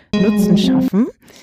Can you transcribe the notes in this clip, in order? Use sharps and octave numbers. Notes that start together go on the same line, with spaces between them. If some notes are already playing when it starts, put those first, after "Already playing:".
G#3
F#3
C4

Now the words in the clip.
Nutzen schaffen.